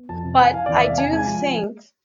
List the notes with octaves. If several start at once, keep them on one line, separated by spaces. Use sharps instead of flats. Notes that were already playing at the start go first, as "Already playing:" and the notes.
Already playing: B3
F2 A5
C3
E3 G#5
E3 F5
E2 D5
E5
C3 F5
C3 G#5
G#3 G#5
F3
F3